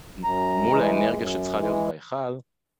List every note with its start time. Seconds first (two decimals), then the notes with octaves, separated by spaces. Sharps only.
0.24 F#2 A#5
0.68 E3 G#3
1.13 F#2
1.57 E3 G#3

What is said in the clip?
מול האנרגיה שצריכה להיות בהיכל,